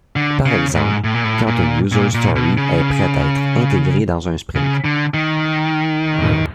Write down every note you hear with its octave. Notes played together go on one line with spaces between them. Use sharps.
D3
C#3
G#2
A2
A#2
A2
A#2
A#2
A#2
B2
C#3
C#3
D3
D#3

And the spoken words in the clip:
Par exemple, quand une user story est prête à être intégrée dans un sprint.